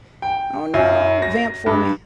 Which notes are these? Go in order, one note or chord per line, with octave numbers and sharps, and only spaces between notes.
G5
F#2
A#6
G2